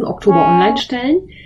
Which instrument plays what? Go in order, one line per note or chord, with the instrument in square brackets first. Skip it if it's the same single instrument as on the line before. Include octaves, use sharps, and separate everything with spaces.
[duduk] C#4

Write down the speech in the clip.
Oktober online stellen.